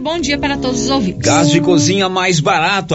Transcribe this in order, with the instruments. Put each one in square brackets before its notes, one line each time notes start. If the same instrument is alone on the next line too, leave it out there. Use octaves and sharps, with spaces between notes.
[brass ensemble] C#2
D4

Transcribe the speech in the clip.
Bom dia para todos os ouvintes. Gás de cozinha mais barato.